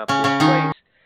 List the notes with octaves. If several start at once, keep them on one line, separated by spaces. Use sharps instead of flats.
C#3 C#4
C#3 C#4
D#3 D#4